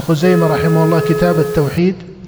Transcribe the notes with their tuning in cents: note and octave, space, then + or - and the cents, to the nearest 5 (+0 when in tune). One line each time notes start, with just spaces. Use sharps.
G#4 +35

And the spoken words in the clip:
خزيمة رحمه الله كتاب التوحيد